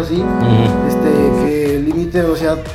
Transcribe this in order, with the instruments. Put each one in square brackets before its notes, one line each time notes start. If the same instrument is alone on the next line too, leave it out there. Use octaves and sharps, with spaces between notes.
[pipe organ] F#3 G#3 B3 F#4 B4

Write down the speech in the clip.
así, este, que el límite de velocidad